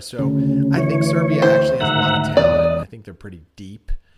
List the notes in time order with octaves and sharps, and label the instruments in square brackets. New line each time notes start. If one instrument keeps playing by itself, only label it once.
[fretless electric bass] D2 [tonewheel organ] C#3
[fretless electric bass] D2 [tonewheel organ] E3 C#5
[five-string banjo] C5
[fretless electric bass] D2 G#2 D#3 [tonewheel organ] E5 F#5 A#5
[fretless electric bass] E1 E2 [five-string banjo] D5 [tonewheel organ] D#5